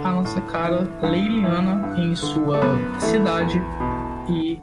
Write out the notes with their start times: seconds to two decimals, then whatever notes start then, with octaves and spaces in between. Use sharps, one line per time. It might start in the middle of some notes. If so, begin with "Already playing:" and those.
Already playing: D3
0.25 A2
0.64 E3
1.03 G2
1.43 E3
1.83 G2
2.22 D3
2.54 A3
2.62 F#2 B3
3.02 E3 A3
3.41 E2
3.80 B2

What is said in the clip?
a nossa cara Leiliana em sua cidade e